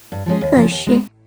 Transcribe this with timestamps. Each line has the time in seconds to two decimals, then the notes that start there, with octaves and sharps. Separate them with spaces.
0.12 G2
0.26 F3 G#3 C#4 G#4
0.41 D#2
0.56 C#3 F3 C4
0.71 D#2
0.86 D#3 G#3 C4